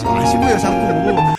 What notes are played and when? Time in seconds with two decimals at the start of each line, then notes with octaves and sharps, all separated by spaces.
0.04 A2 F#3 A#3 C#4 F4 A#5
0.24 G#5
0.42 G5
0.61 A2 F#3 A#3 C#4 F4
1.17 D#3 A5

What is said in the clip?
생각하시는데. 마시고요, 자꾸.